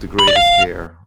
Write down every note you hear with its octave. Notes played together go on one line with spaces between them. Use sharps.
B5
D5
F5